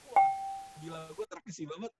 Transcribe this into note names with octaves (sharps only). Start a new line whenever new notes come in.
G5